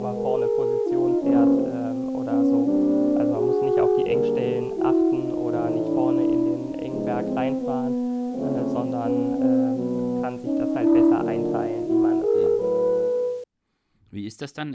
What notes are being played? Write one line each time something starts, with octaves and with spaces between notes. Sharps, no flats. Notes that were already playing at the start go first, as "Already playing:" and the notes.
Already playing: B2 G#3 B3
G#4 A#4
D#4 F4
C3 F3 A#3 B3 C#4
C4
B3 C#4
A#2 G3 A#3 C4 D4
F#4 G#4
D3 G3 A#3 G#4 A#4
G4 A4
E4 F#4
D#4 F4
A2 E3 A3
D4 E4
C#4 D#4
A2 F3 G#3 B3
C4
B3
C#3 F3 A3 C4
B3 C#4
C4
B2 F#3 B3
C#4 D#4
D4 E4
D3 F#3 A#3 D#4 F4
E4 F#4
G#4 A#4
A2 F#3 A3 A4 B4